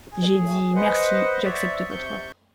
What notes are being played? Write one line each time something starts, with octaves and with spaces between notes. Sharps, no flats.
G#4
B4 C5 D#5 F#5
C#5 D5 E5
C3 C#6 G6